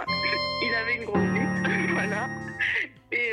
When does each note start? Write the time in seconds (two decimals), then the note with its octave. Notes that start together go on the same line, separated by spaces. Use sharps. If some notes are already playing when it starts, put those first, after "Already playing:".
0.07 F2 C3 D5 C6
1.15 F2 A2 D3 F#3 A#6